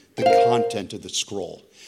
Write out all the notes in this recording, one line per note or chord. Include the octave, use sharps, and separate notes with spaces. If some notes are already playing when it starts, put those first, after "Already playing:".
A#4 C5 F5 G5